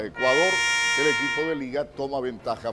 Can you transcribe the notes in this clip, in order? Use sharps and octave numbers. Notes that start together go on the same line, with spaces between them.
F4 A#4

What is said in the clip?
de Ecuador. El equipo de Liga toma ventaja